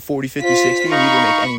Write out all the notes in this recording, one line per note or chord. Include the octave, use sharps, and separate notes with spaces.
F4 C5 B6
D#4 F5 A#5 B5 C#6